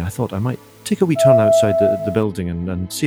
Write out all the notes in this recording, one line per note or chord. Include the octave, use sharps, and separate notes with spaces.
E5